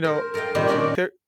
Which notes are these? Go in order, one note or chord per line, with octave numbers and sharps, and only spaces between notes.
A#4 C5
A4 A#4 D#5 F5 G5
A#2 D#3 G3 C4 G4
C#4 D4 F#4 A#4 D5 G5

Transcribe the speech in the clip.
know, there